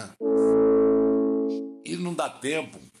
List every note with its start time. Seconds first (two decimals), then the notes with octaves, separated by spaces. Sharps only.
0.23 A3 C#4 E4 A4